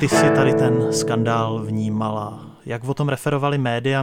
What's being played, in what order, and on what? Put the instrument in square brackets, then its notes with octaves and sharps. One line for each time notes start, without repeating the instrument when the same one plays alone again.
[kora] A2 D3 E3 A4